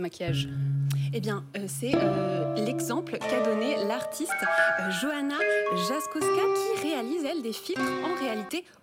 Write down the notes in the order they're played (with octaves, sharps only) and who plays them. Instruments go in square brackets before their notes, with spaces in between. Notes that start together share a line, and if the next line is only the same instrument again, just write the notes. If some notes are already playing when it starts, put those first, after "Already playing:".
[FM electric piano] C#3
[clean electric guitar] E4 F4 D5
[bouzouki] A3 D5 D#5
[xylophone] G5 F6 G6 C#7
E5 G#5 D6 F6 G6 G#6
F6 F#6 G#6 A6
G#4 D#5 G#6 C7 D#7
C#6
[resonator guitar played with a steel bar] G4
C4 F#4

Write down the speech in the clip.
maquillage? Eh bien, c'est l'exemple qu'a donné l'artiste Johanna Jaskowska qui réalise, elle, des filtres en réalité